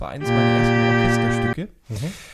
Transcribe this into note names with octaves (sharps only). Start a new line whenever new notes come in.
A#2 G4